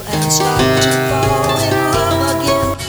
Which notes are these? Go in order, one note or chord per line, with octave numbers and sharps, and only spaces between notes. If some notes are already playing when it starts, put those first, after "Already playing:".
D#3
G4
C3
F#5
G#4
A5
G4
A#4
E4
C#5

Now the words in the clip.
and start to fall in love again,